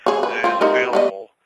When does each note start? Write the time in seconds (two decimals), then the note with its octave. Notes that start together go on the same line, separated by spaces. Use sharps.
0.06 G#4 C#5
0.23 B4
0.44 C4 F4
0.61 D#4 G4 A#4
0.93 G3 B3 D#5